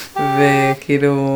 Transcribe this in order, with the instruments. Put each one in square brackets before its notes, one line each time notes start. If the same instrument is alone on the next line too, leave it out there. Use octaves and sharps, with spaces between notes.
[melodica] G4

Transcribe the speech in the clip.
וכאילו